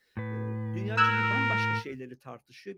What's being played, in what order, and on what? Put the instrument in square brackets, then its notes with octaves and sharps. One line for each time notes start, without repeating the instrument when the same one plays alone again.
[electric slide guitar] A2 B4
[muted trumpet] A#4 [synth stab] E6 F#6 G#6